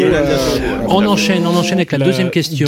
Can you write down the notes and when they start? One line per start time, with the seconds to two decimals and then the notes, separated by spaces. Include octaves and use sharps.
0.11 D3
0.27 E3 F3
0.43 D3 F#3
0.59 C3 G#3
0.75 G#3
0.97 D#3
1.19 E3
1.40 F3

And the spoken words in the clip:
A euh, indemnisation au bout, ouais. On enchaîne, on enchaîne avec la, deuxième question.